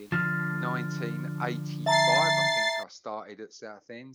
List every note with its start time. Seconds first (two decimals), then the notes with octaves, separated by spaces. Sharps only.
0.12 D3 F3 F6 A6
1.86 E5 A5 A#5 A6 C7